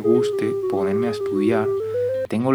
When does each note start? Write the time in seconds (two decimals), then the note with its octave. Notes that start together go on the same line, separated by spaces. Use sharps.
0.04 G#4
0.33 G4
0.63 F#4
0.77 G4
0.92 G4
1.07 G#4
1.20 G4
1.35 F#4
1.51 G4
1.65 G4
1.80 A4
1.94 B4
2.09 C5